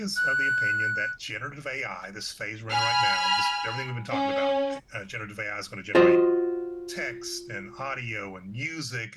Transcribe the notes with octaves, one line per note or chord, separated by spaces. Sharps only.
F#6
G#5 B5 F6
C#4
F4 F#4 C5 D#5